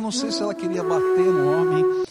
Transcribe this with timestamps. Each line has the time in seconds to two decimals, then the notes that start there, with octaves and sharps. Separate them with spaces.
0.12 B3
0.19 C#4
0.28 E4
0.54 E4
0.74 A4
0.82 F#4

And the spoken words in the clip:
não sei se ela queria bater no homem,